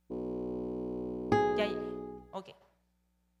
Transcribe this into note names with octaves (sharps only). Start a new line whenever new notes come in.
B1
G#4